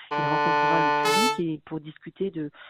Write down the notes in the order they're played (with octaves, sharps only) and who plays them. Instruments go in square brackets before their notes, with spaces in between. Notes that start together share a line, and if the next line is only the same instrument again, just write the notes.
[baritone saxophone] D3
[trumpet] A4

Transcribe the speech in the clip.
Il rencontrera le public et pour discuter de,